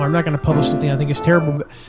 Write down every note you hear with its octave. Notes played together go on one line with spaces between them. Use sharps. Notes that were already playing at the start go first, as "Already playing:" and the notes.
Already playing: G4
C3 A3 D4 F4
A4
D5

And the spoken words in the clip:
I'm not going to publish something I think is terrible, but